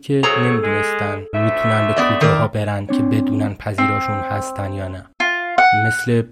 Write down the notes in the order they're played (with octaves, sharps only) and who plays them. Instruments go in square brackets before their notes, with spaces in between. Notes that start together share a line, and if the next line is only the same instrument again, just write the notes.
[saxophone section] C3 F#3 C#5 [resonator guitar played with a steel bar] G#4 A4 A#5
[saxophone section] G#3
D2 A3 E5
[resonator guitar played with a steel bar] B3 D5 D#5
D#3 A#4 D5
[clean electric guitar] C4 D4 C#5
[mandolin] C4
F4
F#5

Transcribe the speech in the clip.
که نمی‌دونستن می‌تونن به کجاها برن که بدونن پذیراشون هستن یا نه. مثل